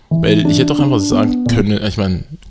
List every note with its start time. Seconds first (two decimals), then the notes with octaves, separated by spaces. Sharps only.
0.11 E3
0.45 D4
0.79 D4
1.12 B3
1.46 A#2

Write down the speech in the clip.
weil ich hätte doch einfach sagen können, ich meine,